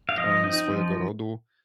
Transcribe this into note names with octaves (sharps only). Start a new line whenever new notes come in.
F5
F3 D#5
C4 D#4
F3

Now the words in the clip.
e, swojego rodu.